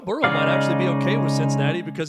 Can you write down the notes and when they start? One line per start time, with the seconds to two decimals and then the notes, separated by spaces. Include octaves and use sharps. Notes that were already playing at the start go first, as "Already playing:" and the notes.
0.24 C#3 G#3 D#4 D5 F5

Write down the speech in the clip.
Burrow might actually be okay with Cincinnati because